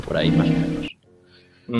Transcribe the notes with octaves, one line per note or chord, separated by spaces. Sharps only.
D#3 E3 A#3 C4 D4